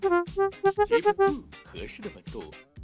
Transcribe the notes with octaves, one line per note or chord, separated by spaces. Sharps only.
G4
F4
G4
G4
G#4
A#4
G#4
G4